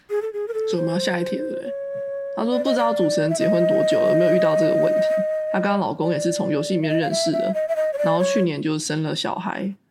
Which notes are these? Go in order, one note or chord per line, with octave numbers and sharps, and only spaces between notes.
G#4
A4
G#4
A#4
A4
C5
C#5
D5
D#5
D5
E5
D#5
D5
E5
D#5
F5
E5
E5
D#5
E5
D#5
C#5
D5
C#5